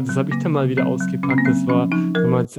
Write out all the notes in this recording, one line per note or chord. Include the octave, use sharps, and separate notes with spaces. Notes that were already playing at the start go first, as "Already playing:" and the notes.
Already playing: C#3 C4
F#3
C#3 A#3
C#3
F#3 C4
F#3
C#3 C#4
C4
A#3
F#3 C4
F3 C#4
F3 D#4
F3 A#4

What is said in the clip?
das habe ich dann mal wieder ausgepackt. Das war damals